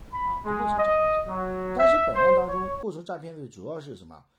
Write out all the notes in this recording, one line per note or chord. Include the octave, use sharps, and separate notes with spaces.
B5
G#3
D#5
F#3
E5
C5
C#5